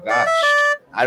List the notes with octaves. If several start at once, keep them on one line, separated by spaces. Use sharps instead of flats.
D5
E5
D5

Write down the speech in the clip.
gosh. I